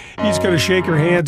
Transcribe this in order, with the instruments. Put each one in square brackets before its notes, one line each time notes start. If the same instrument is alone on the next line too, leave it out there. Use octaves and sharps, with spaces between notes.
[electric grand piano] F#2 D#5
[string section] D3 E3 G3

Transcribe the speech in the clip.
He's going to shake your hands.